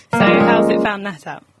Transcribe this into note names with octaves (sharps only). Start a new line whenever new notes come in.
A#3
G3
F4
C#4
G#3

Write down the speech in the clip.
So, how's it found that out?